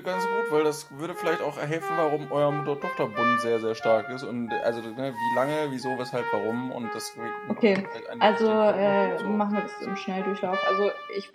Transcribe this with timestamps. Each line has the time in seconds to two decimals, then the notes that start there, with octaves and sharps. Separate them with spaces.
0.13 A#4
1.14 G#4
1.82 G4
2.49 G4
2.82 C5
3.15 D5
3.82 F5
4.49 G#5
5.16 A#5
5.83 G#5
6.17 A#4
6.83 G#4
7.18 G#4
7.84 A#4
8.17 A#4
8.85 A#4
9.53 G#4
9.86 G4
10.20 G#4
10.52 D5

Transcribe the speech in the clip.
ganz gut, weil das würde vielleicht auch helfen, warum euer Mutter-Tochter-Bund sehr, sehr stark ist und also ne, wie lange, wieso, weshalb, warum und das Okay, einen Also äh, so. machen wir das im Schnelldurchlauf. Also ich